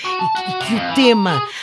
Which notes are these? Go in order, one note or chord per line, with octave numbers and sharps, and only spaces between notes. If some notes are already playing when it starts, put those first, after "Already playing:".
F#4
A5
F#4
C3
F2
E3
A#5
G#4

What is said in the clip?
e, que, e que o tema